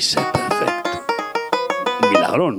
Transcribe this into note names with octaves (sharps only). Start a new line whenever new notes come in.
D#3 F#4
F#4
G#3 G#4
F4
C#4 F4
A#4
D#3 G#4
A#4
F3 B4
C#5
B3 B4
B4
D#5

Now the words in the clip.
sé perfecto un milagrón,